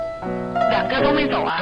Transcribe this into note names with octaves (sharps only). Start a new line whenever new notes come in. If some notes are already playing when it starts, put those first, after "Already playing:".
Already playing: E5
B2 F#3
F5
E5
C3 E3 G#3 C#5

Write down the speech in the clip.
两个都没走啊？